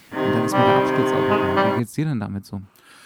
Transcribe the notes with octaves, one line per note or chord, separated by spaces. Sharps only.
C3 D#3
C3 D#3 G3
G#3
G3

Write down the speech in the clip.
Und dann ist mir der Absturz auch egal. Wie geht's dir denn damit so?